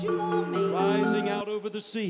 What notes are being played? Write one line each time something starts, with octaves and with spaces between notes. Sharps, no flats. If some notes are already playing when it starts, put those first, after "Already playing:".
Already playing: F3
F4 A4
F4 A4
F3 G4
C4 G4
A3 A4